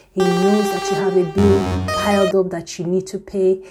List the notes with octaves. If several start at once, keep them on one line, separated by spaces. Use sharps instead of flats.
G4
F#2
D#5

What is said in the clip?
He knows that you have a bill piled up that you need to pay.